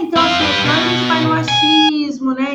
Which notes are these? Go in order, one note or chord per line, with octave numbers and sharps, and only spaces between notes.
C4 F5
G4 B4
B2
G#5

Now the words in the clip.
Então, assim, senão a gente vai no achismo, né?